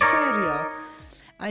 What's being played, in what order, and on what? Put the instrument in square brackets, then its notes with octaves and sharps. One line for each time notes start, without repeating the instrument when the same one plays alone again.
[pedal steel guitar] D#4 A#4 C#5 D5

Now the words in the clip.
serio. A